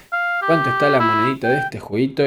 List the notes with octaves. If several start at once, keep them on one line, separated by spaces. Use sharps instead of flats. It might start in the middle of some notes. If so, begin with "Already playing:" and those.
F5
G4
E4
G5